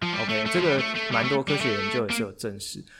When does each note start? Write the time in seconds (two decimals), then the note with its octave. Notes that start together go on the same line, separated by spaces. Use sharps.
0.02 F3
0.13 G3
0.29 A3
0.46 A3
0.55 F3
0.62 G3
0.78 A3
0.95 A3
1.12 G3
1.24 A3
1.48 G3
1.61 A3
2.10 A#3